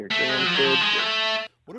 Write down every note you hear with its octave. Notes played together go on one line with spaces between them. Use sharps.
A3
G#3
F#3
F3
F#3
F3
G#3
A3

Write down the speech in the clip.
your grandkids or. What